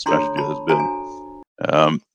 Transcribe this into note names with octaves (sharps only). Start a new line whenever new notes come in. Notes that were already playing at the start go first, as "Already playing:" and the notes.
D4 F4 A4 C#5 A#5 C6
A5 B5
D4 F#4 A4 C5 G#5 A#5
G#5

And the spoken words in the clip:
strategy has been. Um,